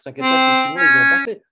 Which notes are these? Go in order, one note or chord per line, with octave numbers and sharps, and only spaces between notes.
C4
C#4